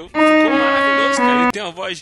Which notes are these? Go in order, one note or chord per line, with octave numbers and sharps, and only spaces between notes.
D#4
C#4
B3